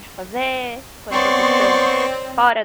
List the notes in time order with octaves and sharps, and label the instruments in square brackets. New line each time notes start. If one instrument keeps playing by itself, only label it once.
[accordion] B3 C6 C#6 [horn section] C4 [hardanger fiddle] C#5 D5